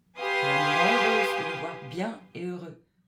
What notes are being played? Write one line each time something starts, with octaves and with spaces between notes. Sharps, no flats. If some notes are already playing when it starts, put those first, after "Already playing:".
G4 B4 F5 G#5 C6 D#6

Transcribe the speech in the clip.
Cela me rend heureuse de le voir bien et heureux.